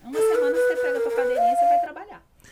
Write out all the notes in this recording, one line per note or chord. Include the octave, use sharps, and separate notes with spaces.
A4
B4
B4
B4
A#4
A#4
B4
F5
F5